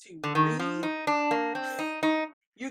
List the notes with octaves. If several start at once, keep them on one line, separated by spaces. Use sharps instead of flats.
D3
D#3
F3
D#4
D4
A#3
C4
D#4
D#4